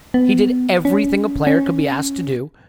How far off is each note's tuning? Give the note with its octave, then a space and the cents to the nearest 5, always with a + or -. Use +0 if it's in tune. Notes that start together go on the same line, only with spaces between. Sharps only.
B3 +25
C#4 +30
C#4 -5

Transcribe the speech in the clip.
he did everything a player could be asked to do